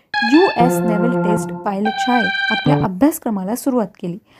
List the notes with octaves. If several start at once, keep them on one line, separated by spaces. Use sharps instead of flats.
G#5
A5
F3
G5
D3